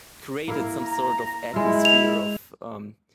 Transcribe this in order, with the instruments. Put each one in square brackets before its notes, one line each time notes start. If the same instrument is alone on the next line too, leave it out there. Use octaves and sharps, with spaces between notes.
[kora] A#3 E4 A#4
[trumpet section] A#5
[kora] G#3 F4 [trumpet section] E4
[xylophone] F7